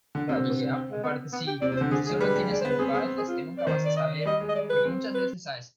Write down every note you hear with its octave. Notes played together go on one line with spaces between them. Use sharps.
D3
C3
C4
G#3
B3
B3
G4
C3 D5
C3
C5
D3
D3 G#4
G#4
G#3
G3 B4
G3
G#3 D5
B3 C5
B4
C4 G#4
C4 G#4
G#4
F4
D5
D#3 C5
D5
D#5
D5
G3 D#5
G#3
D#5
D5
B4
C4
B4